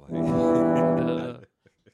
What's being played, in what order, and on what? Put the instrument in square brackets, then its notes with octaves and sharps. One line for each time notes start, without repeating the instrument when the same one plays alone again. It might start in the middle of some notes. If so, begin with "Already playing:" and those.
[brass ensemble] E2 G2 A#2 E3